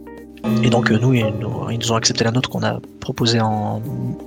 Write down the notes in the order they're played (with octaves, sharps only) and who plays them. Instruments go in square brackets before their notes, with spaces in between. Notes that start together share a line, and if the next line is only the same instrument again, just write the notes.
[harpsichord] F2 B2 [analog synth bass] A3
[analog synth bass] C#4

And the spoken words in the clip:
Et donc euh, nous, ils nous, ont accepté la nôtre qu'on a proposée en